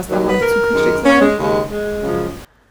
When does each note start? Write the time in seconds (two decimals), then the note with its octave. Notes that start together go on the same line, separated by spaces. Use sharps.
0.09 D#2 D#3 F#3
0.26 B4
0.41 A#4
0.73 F#2 D#3 G#3
1.05 C#4
1.21 G#3
1.38 D#2 C#3 G#3
1.70 G#3
2.01 F#2 C#3 F3